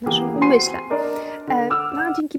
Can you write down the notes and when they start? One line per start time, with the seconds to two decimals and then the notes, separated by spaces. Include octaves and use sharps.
0.06 E3 A#3 B3 G4 G#4
0.41 C4 F#4 G#5 C6 C7 D#7
0.90 D4 A#4 D5 D#5
1.47 D3
1.70 F#5 D6 E6 F6
1.98 F#5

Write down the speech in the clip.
naszym umyśle. E, no, a dzięki